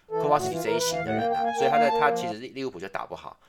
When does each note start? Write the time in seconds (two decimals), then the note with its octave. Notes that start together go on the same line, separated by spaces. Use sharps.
0.11 E3 A4
0.25 A2 F4
0.39 F#4
0.47 E3 F4
0.64 E3 A#4
0.79 E3 B4
0.92 F5
1.00 A2
1.07 F#5
1.17 A#3 G5
1.31 G5
1.36 A#3
1.45 G#5
1.53 A#3 G5
1.71 A#3 F5
1.88 A#3 A5
2.07 F3